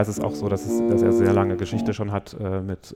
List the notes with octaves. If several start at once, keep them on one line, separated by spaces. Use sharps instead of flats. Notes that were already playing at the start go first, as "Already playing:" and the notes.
D2
A#2
F#1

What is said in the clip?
ist es auch so, dass, es, dass er sehr lange Geschichte schon hat äh, mit,